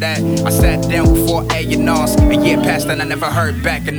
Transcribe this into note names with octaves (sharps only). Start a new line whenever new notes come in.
E3 A3 C4 E4
B2 G#3 D4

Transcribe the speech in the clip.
that. I sat down with four A&Rs, a year passed and I never heard back, and